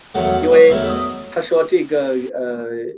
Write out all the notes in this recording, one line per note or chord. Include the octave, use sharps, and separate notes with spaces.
E2 D#3 F#3 A3 F#5
D#5
C#5
E2 D#3 F#3 A3 E5
E5
D#5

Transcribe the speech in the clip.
因为他说这个呃，